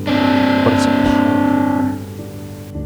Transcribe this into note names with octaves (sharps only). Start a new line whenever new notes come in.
C4 D4